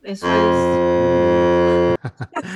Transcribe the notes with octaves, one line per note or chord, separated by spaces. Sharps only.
F2